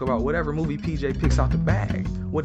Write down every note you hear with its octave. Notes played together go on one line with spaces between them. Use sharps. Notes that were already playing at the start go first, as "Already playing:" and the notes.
A#3
G#3
F2
C2
B1
E3
G#2
F#2
F#2